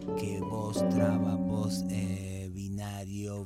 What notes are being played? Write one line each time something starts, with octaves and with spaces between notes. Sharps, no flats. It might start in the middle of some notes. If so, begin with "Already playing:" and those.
Already playing: F#2 D3 F#3
A4
B4
F#2 F#3 C4 D5
D5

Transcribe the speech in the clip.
que vos traba, vos eh, binario,